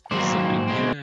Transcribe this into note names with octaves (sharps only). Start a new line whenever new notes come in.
G#2 D#3 F#3 A#3 C5 D5
B2 G#3 C4